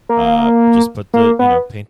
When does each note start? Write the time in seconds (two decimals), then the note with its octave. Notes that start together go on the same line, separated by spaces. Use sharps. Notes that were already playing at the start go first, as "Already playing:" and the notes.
0.09 A#3
1.14 A#3
1.39 B3